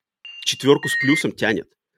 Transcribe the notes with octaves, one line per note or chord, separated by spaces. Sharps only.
F7
A#6
C7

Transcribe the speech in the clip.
четверку с плюсом тянет.